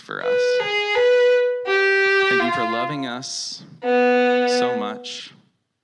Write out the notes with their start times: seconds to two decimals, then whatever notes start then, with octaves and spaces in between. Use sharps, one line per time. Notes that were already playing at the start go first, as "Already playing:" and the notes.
0.23 B4
0.59 G#4
0.95 B4
1.67 G4
2.40 F4
3.84 B3